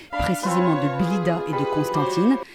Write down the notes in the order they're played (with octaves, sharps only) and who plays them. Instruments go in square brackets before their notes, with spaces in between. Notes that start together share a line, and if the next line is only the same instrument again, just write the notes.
[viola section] D4 F5 [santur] B5
[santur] C4 F4 B4 [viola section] C#5 A5
[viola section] G#4
[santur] G3 [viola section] G#4 B4
[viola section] F#4 C5 C#5 [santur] D6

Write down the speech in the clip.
précisément de Blida et de Constantine.